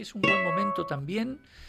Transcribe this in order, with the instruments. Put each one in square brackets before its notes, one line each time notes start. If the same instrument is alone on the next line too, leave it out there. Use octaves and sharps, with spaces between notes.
[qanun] C#5 E5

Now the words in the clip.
es un buen momento también